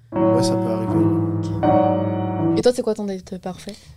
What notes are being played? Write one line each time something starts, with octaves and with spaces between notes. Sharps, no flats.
A2 F#3
G#2 E3
G#2 F#3 D5 F#5
E3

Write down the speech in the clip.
Ouais, ça peut arriver, ouais. Ok. Et toi, c'est quoi ton date parfait?